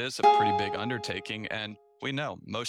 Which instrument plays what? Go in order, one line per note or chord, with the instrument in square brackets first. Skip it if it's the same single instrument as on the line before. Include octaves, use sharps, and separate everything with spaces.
[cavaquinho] G#4 F5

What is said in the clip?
is a pretty big undertaking. And we know most